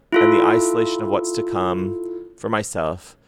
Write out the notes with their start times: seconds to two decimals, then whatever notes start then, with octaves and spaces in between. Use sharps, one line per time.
0.12 E4 F4 A4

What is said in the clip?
and the isolation of what's to come for myself.